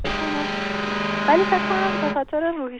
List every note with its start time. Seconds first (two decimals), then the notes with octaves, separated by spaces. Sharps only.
0.05 G#3 G4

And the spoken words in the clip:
فکر کنم ولی فکر کنم به خاطر روحی